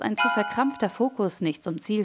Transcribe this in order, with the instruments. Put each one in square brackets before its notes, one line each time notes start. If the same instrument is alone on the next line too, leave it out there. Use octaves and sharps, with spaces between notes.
[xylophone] F5 G#5 B5 F6 F#6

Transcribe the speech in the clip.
ein zu verkrampfter Fokus nicht zum Ziel